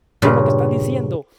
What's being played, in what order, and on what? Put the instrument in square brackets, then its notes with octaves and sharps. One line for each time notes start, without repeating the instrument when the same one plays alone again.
[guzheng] G2 A#2 C#3